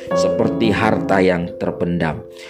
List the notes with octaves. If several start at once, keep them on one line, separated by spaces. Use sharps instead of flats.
F2 C#5
C#3 E3
F2
C#3 E3